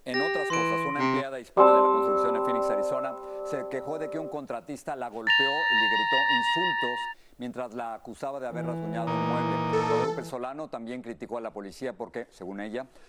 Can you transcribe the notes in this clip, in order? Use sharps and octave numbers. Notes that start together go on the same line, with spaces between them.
G4 A#6
E3 C6 D7
C3
G3 C4 A5
A#5 A6 A#6 F7
E3
A#2 A#3 D#4
A4